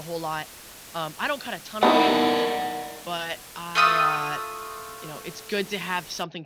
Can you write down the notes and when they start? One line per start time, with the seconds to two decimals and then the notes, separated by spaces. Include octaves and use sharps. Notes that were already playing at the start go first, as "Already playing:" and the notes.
1.83 B3 D#4 E4 A#4 D5 F#5
3.75 A3 F4 D#6 E6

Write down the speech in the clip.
whole lot. Um, I don't cut a ton of weight, but I uh, you know it's good to have something